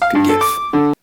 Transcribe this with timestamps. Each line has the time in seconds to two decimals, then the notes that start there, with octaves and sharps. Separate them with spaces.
0.02 F5
0.15 G2
0.29 A4
0.41 D6
0.73 D3